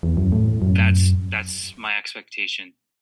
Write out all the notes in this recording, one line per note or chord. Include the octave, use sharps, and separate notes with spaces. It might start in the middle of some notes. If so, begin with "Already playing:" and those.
E2
F#2
A2
F#2